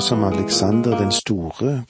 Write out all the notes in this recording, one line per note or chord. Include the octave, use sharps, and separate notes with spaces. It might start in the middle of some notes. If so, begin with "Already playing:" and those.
Already playing: G2 B3
E3
G#3
A#2
G#3
A#2 A#3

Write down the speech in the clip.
som Alexander den store